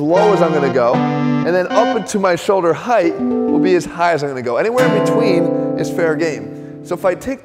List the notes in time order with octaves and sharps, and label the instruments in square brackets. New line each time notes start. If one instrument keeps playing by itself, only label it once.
[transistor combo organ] F3 [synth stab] A#4 G5
[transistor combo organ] D3 [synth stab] B3
[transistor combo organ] C4 F#5
[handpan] G4
B3
A4
D4
[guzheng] D3 E3 F3 C4 B4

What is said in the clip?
low as I'm going to go and then up into my shoulder height will be as high as I'm gonna go. Anywhere in between is fair game. So if I take